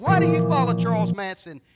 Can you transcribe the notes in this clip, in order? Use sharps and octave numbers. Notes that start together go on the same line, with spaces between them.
A#2 E3 F3